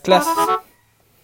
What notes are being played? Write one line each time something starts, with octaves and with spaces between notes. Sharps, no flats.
E4
D4
E4
E4 G#4
F#4 A4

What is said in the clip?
clases,